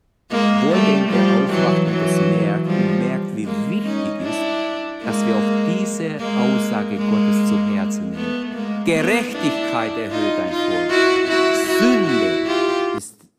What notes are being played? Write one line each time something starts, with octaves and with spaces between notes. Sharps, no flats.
G#3 A#3
G3 A3
F3 G3
E3 F#3
E3 F#3
F3 G3
G#3 A#3
C#4 D#4
D4 E4
G#3 A#3
G#3 A#3
G#3 A#3
A3 B3
G#3 A#3
A3 B3
D4 E4
D#4 F4
D#4 F4
E4 F#4
E4 F#4
E4 F#4
E4 F#4
F4 G4